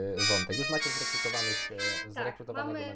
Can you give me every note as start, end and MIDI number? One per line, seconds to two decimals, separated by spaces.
0.19 0.41 66
0.19 0.41 67
0.19 0.41 75
0.19 0.41 78
0.19 0.41 86
0.19 0.41 87
0.51 0.78 75
0.80 1.30 56
0.80 1.30 58
0.80 1.30 66
0.80 1.30 70
0.80 1.30 85
1.33 1.65 61
1.33 1.65 63
1.33 1.65 68
1.33 1.65 74
1.79 2.00 64
1.79 2.00 72